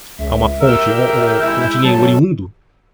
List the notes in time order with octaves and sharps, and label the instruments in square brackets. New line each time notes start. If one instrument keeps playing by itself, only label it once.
[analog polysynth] C#2 [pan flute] E5
[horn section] G4 A#4 [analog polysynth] E6 G6
[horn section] G#3 E4
[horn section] G2 A4 [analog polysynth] F#3 C#4 [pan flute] A5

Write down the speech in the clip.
a uma fonte, um, um, um dinheiro oriundo